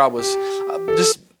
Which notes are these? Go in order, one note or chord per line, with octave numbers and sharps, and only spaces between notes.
G4
A4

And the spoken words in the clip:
I was uh, just